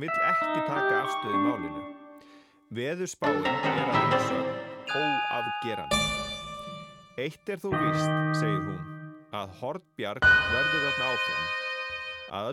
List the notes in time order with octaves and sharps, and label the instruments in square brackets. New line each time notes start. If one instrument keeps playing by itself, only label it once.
[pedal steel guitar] E5
D#4
G4
C#6
D4
[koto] D4 A4
C4 E5 F5 A#5
G#3 C#4 G4 A#4 C5 F#5
B3 F5
A2 G3 D#4 E4 E5 G5
C4 C5 D5
[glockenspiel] G#5 D#6 F#6 G#6 D#7 F7
[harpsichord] D5 D6
[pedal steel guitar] D#3 G4 D#5
[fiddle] C5 D#5 [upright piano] F#6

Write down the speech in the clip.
vill ekki taka afstöði málinu. Veðurspáinn er að hennar sögn óafgerandi. Eitt er þó vist, segir hún, að Hortbjörg verður þarna áfram Að